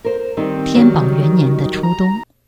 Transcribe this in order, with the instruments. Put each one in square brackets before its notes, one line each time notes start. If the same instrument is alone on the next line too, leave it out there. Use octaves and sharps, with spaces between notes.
[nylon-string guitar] A#4 C5
[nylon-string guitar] D#3 G3 D#4 [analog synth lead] C4
[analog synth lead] D#3 [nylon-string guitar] F#3 G3
[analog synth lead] A#5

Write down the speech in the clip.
天宝元年的初冬，